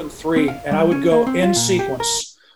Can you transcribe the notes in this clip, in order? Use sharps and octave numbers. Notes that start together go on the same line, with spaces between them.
C4
F5
G3
C#4
A#3
C4
F4
A#2
G4
A#4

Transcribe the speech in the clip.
and three. And I would go in sequence